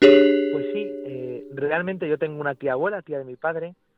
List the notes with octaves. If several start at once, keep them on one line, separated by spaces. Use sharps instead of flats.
D4 G4 G#4 C#5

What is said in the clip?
Pues sí, eh, realmente yo tengo una tía abuela, tía de mi padre,